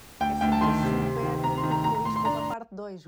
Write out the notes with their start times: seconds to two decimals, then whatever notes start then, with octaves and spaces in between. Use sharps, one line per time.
0.20 D2 G5
0.41 D2 G5
0.52 A5
0.61 D#3 C6
0.83 C3
1.02 C3
1.23 D#3
1.44 C3 A#5
1.58 C6
1.63 D#3
1.71 A#5
1.84 A2 A#5
1.95 A#5
2.05 A2 C6
2.16 C6
2.25 D4 A#5